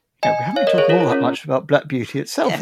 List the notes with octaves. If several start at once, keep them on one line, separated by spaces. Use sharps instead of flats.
D#5 G#5
C#5 F5
A#4 D#5
G#4 C#5
F4 A#4
F4
C#4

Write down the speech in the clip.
know, we haven't been talking all that much about Black Beauty itself yes.